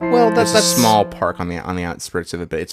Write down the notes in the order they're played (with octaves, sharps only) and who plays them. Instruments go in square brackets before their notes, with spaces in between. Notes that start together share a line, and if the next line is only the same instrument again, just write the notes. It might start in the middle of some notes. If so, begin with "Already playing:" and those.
[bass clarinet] F3 [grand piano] E4 C7